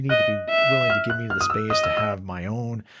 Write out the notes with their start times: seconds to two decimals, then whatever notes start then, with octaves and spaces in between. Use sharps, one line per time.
0.09 D#5 F#6
0.50 E5
0.90 F6
1.10 F#6
1.30 F6
1.41 D#6
1.50 E6
1.70 D#5 D#6
1.83 E6
1.97 E6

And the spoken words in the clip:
need to be willing to give me the space to have my own